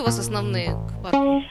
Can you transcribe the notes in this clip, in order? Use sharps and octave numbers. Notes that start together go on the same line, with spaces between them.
A#2
A1
C#4